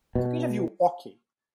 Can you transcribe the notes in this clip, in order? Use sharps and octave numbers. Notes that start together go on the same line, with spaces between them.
B2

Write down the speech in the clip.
só quem já viu hockey,